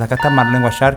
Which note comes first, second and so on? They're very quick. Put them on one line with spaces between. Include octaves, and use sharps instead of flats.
A6 A#5 F#6